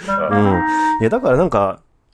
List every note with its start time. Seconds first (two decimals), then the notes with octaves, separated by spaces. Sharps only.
0.08 G3
0.31 A#3
0.45 C4
0.52 D#4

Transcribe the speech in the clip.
うん。うん。いや、だからなんか、